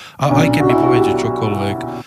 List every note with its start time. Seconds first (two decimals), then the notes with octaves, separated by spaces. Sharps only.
0.24 D4
0.30 B1 A#2 C#4
0.40 D4
0.60 F#4
0.69 E4
0.82 F#4
0.95 G4